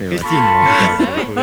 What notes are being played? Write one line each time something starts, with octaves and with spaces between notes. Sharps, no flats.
F4 A4 A5 B5 C#6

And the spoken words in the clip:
Christine, en tout cas. Ah oui. Voilà.